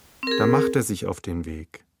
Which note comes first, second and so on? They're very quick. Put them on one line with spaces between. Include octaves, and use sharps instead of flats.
C4 A#4 G#4